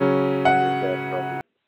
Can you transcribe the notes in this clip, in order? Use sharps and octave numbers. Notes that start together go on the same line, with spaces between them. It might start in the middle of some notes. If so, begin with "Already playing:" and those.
Already playing: C#3 F#3 C#4
F#5